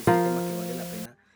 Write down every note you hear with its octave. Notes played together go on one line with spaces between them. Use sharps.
F3 F4 A#4